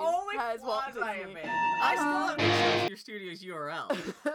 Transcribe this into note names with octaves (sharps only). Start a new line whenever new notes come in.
A5 A#5
D4
G#2 D#3 F4